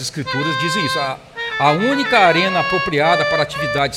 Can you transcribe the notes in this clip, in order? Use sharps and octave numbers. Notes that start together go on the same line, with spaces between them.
C5
B4
C5
A#4
A4
G#4
A4
B4
A4
A#4
B4
C5
C#5
D5
C#5
D5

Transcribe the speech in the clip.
escrituras dizem isso. A, a única arena apropriada para atividade